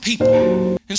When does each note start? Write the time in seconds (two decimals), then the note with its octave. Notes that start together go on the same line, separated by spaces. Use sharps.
0.20 D#2 C5
0.42 F#3